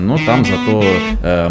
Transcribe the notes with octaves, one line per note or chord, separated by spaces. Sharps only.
D#3
B3
A3